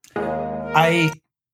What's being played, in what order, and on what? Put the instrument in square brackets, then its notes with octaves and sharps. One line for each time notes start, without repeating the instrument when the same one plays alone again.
[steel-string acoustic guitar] D#2 [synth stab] G#3
[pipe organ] A#4